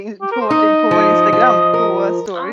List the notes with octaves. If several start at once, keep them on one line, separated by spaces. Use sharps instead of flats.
G4
A#4
C5
D#4 D#5
F3
F3
A#4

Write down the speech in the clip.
på, vårt, på vår Instagram, på story.